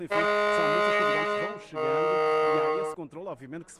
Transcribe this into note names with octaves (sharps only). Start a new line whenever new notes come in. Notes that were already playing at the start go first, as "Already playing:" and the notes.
G#3
D#3